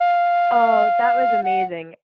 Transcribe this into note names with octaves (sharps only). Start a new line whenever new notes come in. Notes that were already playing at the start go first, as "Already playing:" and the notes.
Already playing: F5
F#5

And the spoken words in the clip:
Oh, that was amazing.